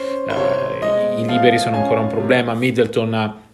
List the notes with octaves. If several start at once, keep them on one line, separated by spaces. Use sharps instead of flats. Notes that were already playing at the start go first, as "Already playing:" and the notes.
Already playing: C#4 C5
C5
C3 C#5
G#3 D#5
F3 F5
C#4 G#5
C3